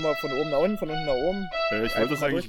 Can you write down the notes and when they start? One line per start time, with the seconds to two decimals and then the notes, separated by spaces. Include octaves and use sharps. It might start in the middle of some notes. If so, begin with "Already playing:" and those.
Already playing: E5
0.89 F#5
1.53 E5
1.85 E5